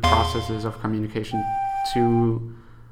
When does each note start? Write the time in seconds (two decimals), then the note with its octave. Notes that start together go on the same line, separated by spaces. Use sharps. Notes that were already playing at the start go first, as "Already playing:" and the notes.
0.04 E2 F5 C6
1.32 G5